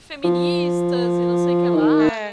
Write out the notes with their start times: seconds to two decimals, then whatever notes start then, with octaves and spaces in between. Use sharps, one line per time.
0.25 F3
1.75 D#3